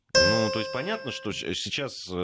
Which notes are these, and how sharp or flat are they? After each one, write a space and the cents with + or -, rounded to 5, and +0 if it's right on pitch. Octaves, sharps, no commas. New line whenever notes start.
C5 +20